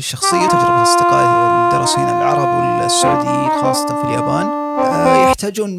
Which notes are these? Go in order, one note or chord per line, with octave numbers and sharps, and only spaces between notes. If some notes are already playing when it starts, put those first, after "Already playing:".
G4
F4
D#4
F4
D#4
F4
C4
D4
D4
D#4
D4
C4
D4
C4
D4
C4